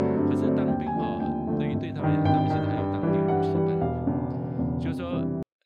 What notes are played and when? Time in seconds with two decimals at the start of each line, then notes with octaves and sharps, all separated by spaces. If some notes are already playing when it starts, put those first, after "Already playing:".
Already playing: G2 D3 F#3 A3 C4
0.16 G2
0.42 D3 F#3 A3 C4
0.68 D#2 G5
0.87 G#5
0.95 D3 F3 A3
1.03 G#5
1.20 D#2 G5
1.47 D3 F3 A3
1.72 G#1
1.99 G2 D#3
2.25 G#1 G5
2.50 G2 D#3
2.77 G2
3.03 E3 G3
3.28 G2 F#5
3.54 E3 G3
3.81 E1 F5
4.07 E2 C#3
4.34 E1
4.59 E2 C#3
4.86 F2
5.11 C3 E3 G3